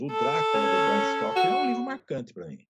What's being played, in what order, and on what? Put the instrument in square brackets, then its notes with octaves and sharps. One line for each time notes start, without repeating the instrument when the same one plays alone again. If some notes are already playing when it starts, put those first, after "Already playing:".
[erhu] A4
[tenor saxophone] C#4
F#4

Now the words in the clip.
O Drácula do Bram Stoker é um livro marcante para mim.